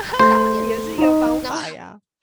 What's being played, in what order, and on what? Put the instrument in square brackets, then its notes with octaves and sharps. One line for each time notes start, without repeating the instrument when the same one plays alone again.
[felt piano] A3 [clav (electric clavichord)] C5
[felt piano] D#4 D#5